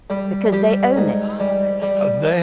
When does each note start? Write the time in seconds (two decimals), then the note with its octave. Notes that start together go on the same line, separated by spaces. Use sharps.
0.10 G3
0.52 G3 G4
0.96 G#2
1.39 G3
1.82 G3